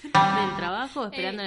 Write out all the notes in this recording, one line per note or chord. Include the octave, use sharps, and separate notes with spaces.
G3